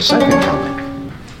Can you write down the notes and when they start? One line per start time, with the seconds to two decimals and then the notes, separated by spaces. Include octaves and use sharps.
0.09 D4
0.20 C#4
0.31 C#5
0.42 G4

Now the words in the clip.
second coming.